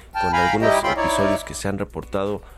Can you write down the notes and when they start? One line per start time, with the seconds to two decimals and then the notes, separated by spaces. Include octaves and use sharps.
0.15 G5 A5 F6
0.33 F5 G5 G#5 A#5 B5
0.62 G3 D#4 E4 G4 D#5 G5
0.84 C4 C#4 F4 G5 B5 C6
0.97 D#4 E4 C#5 D5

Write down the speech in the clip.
con algunos episodios que se han reportado